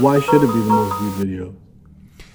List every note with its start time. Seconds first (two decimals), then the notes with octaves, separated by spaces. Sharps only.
0.16 D#6
0.28 F#4 B4 A#5 C#6
0.49 B5 D#6
0.70 F#4 B4 A#5 C#6
0.91 B5 D#6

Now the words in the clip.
Why should it be the most viewed video?